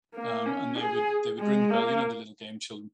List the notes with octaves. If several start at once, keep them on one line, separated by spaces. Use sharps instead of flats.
A#3
C#4
G#4
G#3
A#3